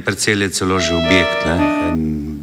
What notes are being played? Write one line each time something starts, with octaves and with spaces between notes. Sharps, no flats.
E5
A#4 D5
D4 D#5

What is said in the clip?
parceli je celo že objekt, ne, en,